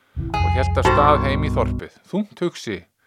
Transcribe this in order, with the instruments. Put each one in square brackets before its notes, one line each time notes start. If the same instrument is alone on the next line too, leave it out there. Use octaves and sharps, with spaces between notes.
[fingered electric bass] D1 C3 E3
[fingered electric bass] C2 F2 [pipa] G#4
[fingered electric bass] C2 G2 B3 [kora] B2 [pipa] D#3 A4 C5